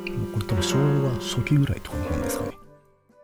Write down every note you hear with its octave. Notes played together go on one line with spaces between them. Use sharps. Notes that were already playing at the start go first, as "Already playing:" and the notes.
Already playing: F3 G3
F#3
F3 G3
F#3 G#3
C4 D4
B3 C#4
A#3 C4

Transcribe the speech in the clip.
もうこれ多分昭和初期ぐらいとかの本ですかね。